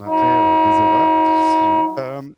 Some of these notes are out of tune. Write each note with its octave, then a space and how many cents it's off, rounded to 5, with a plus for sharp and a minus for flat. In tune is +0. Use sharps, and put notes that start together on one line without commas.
F#3 -20 D#4 +40